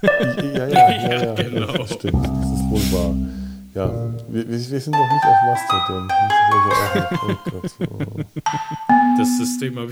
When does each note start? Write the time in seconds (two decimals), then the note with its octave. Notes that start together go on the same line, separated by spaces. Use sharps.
0.08 D5
0.76 F#5
2.13 C2
3.85 A#2
4.93 A5
5.10 A5
5.22 G5
5.55 E4
5.70 D#6
6.09 G5
6.30 G#4
6.51 C#6
6.71 C5
6.86 F5
7.14 C6
8.46 A5
8.90 B3